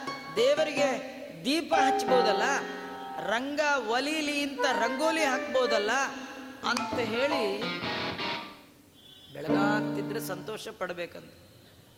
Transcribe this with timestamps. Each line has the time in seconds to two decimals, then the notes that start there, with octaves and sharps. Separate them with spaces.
0.07 C#6
0.37 D5
0.57 G5
0.77 C4
1.73 G#4 G5
2.08 F#3 G4 G#4
4.57 B4
4.69 A#5
4.83 C5
5.01 A5
5.18 G#4
5.31 D5
5.64 D5
6.63 A#3
6.78 F5 A5 E6 D#7
6.92 A#1
7.13 A#4
7.30 C5 E5 G#5 B5 C6
7.63 F3
7.82 F#2 B2 E3 G#3 A#3
8.20 F#3 G3 A3 D#4 F4 G4
9.47 D3 G#3 A#3 D4 A#4 C5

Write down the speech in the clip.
ದೇವರಿಗೆ ದೀಪ ಹಚ್ಬೋದಲ್ಲ? ರಂಗ ಒಲೀಲಿ ಅಂತ ರಂಗೋಲಿ ಹಾಕ್ಬೋದಲ್ಲ? ಅಂತ ಹೇಳಿ ಬೆಳಗಾಗ್ತಿದ್ರೆ ಸಂತೋಷ ಪಡಬೇಕಂತ